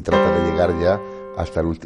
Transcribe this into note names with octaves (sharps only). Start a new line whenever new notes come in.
G3 C5